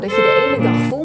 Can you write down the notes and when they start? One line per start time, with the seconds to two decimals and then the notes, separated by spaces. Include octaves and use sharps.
0.11 A4 C5
0.58 A#2 D4